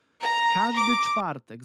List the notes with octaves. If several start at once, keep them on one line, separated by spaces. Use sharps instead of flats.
A#5
D6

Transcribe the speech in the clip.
W każdy czwartek